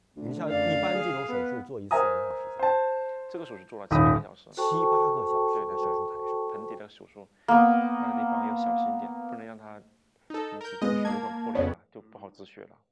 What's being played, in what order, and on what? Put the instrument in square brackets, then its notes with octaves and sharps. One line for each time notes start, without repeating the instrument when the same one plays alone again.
[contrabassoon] D2
[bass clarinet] F#2 [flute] D5 [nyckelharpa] F5
[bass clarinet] G#4
[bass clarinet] B3 [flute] B4
[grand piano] A#4 C5 E5 G#5 A#5 D#6
C5 A5
D#1 G#2 B5 D#6
[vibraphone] F#4 A4 C5 G5 A5 C#6
[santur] A#3 B3
[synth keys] D#4 A4
A#4 G6
[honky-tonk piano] G#3 B3 [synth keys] D#5
[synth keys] A#3 G#6 [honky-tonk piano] A5
[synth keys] F2 C#3 B3 [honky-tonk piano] C#5